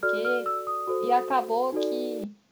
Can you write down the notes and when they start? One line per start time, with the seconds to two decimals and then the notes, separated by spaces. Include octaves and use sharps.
0.03 F#4 A4 D5 F6
0.25 F6
0.46 E6
0.67 D#6
0.87 F#4 A4 C5
1.73 D#4 F#4 A4 D5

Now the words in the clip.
o quê. E acabou que